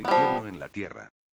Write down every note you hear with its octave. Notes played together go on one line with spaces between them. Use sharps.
F3 G3 B3